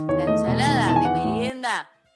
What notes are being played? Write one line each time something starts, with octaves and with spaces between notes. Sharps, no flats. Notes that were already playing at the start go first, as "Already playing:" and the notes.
Already playing: D#3
E2 C#5
A3 D#5
E1
D#3
E2 A5
G#5
E3 F#5
A2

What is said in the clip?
La ensalada de merienda